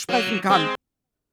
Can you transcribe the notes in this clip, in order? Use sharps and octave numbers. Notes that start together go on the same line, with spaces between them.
F#3 A#3
G#3 C4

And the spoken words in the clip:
sprechen kann.